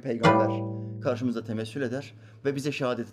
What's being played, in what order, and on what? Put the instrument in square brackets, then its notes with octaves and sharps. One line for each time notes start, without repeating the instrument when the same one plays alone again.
[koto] A2 G3 B4 D5 F5